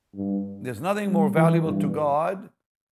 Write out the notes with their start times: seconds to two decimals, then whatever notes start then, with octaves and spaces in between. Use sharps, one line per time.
0.16 G2
1.06 G3
1.36 E3
1.65 G2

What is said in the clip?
There's nothing more valuable to God,